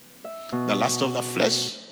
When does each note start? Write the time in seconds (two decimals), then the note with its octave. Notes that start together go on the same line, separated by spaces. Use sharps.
0.24 E5
0.52 B2